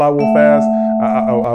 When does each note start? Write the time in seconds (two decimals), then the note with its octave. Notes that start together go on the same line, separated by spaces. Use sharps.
0.19 A3 E5 F#5